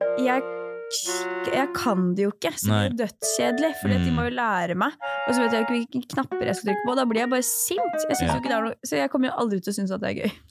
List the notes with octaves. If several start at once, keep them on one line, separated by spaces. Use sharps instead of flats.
F3 A#4 D5
F#3 F4
A4 D5 E5
F#5 A6
C#5 F5 G#5 A#5
F#4
G#4
A#5
A#4
F5
D#4
F#5
A#5
C#4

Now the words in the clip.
jeg jeg kan det jo ikke, så det blir dødskjedelig. For de Mm. må jo lære meg, og så vet jeg ikke hvilke knapper jeg skal trykke på. Da blir jeg bare sint. Jeg Ja. noe, så jeg kommer jo aldri til å synes at det er gøy.